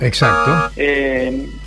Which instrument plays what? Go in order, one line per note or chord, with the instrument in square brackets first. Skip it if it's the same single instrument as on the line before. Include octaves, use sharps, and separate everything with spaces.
[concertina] A#3 C#5 G#5 D6 D#6 F6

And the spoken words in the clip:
Exacto. eh,